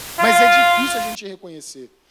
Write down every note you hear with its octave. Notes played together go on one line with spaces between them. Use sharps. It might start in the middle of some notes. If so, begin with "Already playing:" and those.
F4